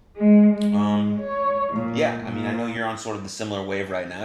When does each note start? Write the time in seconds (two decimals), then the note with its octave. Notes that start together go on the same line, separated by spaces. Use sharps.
0.15 G#3
0.54 G#3
1.19 C#5
1.72 A#2
2.24 A#2